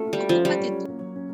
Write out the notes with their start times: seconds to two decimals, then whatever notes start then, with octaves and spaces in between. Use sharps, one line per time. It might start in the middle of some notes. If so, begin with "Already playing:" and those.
Already playing: A3
0.13 G3
0.29 F3
0.45 G3